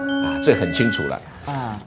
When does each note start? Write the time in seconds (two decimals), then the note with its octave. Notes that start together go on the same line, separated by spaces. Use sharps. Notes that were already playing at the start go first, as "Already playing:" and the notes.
Already playing: C#4 F#6
0.09 G7
0.31 E7
0.53 B6
0.76 F#6